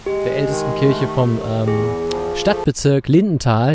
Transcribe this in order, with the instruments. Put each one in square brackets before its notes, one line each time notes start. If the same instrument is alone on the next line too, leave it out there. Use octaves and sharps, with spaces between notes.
[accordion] G#3 [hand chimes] G4
[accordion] D#3
A3
D#3
[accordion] E2 [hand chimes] G#4
[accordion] F3
A3